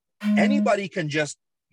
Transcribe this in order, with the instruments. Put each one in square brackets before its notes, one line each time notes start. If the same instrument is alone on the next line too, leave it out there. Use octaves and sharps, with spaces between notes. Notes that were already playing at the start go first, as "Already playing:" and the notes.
[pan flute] G#3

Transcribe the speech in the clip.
Anybody can just